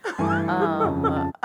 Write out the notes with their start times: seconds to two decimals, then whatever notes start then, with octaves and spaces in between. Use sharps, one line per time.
0.18 G2 E3 A3 G#5
0.84 F2 C#3 F3
1.17 A5